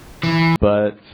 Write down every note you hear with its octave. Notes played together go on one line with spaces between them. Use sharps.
E3